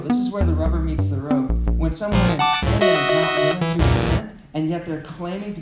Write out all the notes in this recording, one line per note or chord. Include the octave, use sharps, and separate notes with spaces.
B3
E2
C2
G2
C4
A#1
A#1
A#1 A#2 F3
F#5 A5 D6
C#2 A2
F#4 D#5 E5
E3
B1 E2 A#2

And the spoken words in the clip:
This is where the rubber meets the road. When someone has sinned and is not willing to repent, and yet they're claiming to